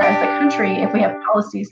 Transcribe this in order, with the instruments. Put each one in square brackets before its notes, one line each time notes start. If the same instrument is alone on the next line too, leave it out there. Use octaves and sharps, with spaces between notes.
[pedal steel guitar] D4 G4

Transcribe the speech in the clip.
as a country if we have policies